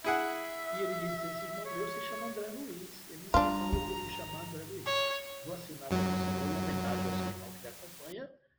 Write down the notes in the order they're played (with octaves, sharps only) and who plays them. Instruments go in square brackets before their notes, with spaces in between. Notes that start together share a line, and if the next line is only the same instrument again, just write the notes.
[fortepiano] E4 G#4 F#5 [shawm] E5
[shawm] C#5
[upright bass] G3 [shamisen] D4 F4 [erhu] A#5
[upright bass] G#2
[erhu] C#5
[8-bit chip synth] F#2 F#3